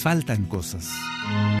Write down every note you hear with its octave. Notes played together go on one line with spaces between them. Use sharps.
A#5 D#6 F6 F#6 A#6 C7
G#2 G#3 A5 C6